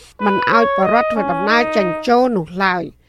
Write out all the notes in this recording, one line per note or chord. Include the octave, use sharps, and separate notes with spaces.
B4
C#5
D#5
C#4
D#4